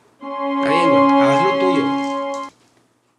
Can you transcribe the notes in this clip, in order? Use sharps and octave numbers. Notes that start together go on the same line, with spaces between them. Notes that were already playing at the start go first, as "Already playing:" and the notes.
C#4 C6